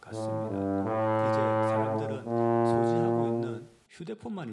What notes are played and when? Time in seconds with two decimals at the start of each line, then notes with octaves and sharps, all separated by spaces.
0.11 A2
0.48 G2
0.83 A2
2.26 A#2